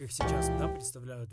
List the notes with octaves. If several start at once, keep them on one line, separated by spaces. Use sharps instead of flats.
C#2 A#2 E3 F3 C#4 G4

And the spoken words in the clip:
их сейчас да, представляют